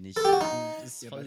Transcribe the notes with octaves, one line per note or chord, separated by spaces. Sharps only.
A4
G4
F#4
D#4